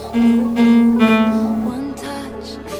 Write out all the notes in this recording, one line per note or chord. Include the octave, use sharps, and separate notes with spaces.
A#3
A#3
A3